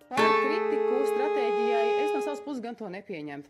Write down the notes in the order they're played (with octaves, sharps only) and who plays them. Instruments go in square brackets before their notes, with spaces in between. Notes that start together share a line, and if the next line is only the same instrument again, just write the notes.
[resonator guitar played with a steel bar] A3 A4 [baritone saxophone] G#4